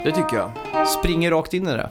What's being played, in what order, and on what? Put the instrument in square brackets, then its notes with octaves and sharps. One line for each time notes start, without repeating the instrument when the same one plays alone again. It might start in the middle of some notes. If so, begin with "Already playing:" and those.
Already playing: [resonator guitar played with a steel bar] F4
[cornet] D#4
[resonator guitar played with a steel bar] A4
G#4
[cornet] D#4 [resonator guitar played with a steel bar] G4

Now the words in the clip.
Det tycker jag. Springer rakt in i det.